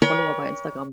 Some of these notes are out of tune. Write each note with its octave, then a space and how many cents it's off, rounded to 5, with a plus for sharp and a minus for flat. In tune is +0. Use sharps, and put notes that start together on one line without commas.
A#4 +45 C#5 +30 G5 +30